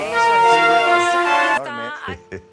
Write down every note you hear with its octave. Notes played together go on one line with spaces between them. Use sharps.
A#4
F#4 A#4 F5
F4
D4 E4 F#4 C#5 A5 C6